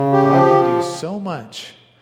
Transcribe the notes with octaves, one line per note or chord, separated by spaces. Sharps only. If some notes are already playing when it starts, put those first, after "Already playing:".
Already playing: C#3
G4
F3